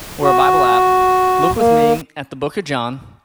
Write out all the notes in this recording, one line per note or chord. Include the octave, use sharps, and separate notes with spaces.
F#4
A#3